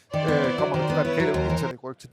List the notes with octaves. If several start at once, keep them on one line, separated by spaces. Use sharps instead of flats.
D#3 C5 D5
B3
E4
F#3
D#3 C5 D5
B3
E4 B4 C#5
F#3
D#2 A#4 C5
E3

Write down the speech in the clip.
øh, kommer de radikale jo ikke til at lægge ryg til.